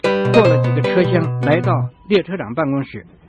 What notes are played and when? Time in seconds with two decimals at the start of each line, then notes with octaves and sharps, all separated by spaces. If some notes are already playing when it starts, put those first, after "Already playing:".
0.04 G3 B4
0.25 B2
0.34 D#5
0.44 B2 C5
0.64 B3
0.84 G3 B4
1.04 B2
1.24 B2
1.43 B3
1.64 B2